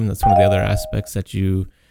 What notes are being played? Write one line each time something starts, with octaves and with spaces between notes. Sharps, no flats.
G5
F5
D#5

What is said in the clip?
And that's one of the other aspects that you